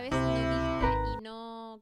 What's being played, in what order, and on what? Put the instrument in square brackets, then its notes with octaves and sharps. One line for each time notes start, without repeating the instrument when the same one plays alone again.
[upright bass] C#2 [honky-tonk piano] C3 [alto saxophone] E4
[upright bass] G#1 D#4 [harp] C4 B4 A#5